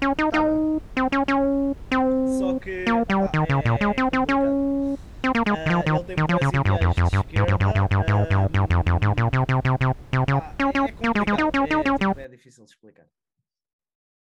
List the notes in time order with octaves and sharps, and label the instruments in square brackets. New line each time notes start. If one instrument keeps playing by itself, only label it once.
[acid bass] C#4
D#4
D#4
C4
C#4
C#4
C4
A#3
G3
D#3
C#3
A#2
G#3
C4
C4
C#4
C4
A#3
G#3
D#3
F3
D#3
D#3
F3
C#3
C#3
G2
F2
F2
G2
G#2
G2
G2
G2
G2
G#2
G2
G2
F2
F2
G#2
A#2
C3
C3
C3
C3
C3
C#3
C#4
C#4
A#3
G#3
G#3
D#4
C#4
D#4
C#4
G3